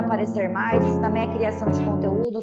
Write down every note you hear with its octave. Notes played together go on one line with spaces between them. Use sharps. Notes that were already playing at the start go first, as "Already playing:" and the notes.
Already playing: A2 F3 A#3
F2 C#3 F3 G#3
F#2 D3 F#3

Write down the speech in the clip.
a aparecer mais, isso também é criação de conteúdo,